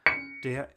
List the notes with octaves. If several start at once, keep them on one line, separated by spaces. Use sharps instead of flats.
C#7